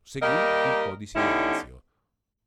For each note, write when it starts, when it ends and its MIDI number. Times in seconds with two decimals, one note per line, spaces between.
0.22 0.89 55
0.22 0.89 58
0.22 0.89 67
0.22 0.89 70
0.22 0.89 75
1.16 1.56 50
1.16 1.56 55
1.16 1.56 59
1.16 1.56 61
1.16 1.56 63
1.16 1.56 64